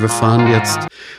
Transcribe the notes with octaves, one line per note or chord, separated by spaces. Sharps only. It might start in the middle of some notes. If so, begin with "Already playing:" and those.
Already playing: G#3 F4
A#2
G#2 F4
F#4
F4
D#3